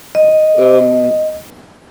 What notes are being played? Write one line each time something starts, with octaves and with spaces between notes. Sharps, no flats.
D#5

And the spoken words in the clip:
ähm,